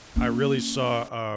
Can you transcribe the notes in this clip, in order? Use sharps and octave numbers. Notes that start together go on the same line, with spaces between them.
A#3 C#4